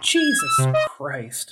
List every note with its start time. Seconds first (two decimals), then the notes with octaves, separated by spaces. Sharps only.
0.15 G#6
0.39 E6
0.58 C3
0.73 D#5